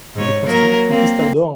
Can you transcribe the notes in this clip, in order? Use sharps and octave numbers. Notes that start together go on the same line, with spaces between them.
G#2 C#5
F#3 A#3 A#4
A#3 C4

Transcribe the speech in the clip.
des conquistadors.